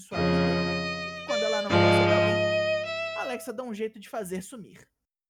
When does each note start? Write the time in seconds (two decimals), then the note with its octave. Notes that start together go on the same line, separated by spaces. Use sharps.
0.12 F2 C#3 F3 D#5
1.29 D5
1.68 G#2 F3 G#3 D5
2.07 D#5
2.85 E5